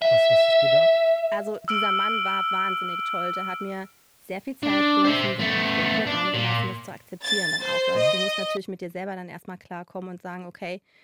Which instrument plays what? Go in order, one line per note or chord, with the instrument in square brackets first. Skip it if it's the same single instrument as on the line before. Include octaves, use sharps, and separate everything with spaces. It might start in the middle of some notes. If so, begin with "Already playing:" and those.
[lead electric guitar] E5
[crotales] E6 F6 D7 F#7
[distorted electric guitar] D4
C5 E5
A3 B3
D4
A#2
[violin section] A6
C5
D#5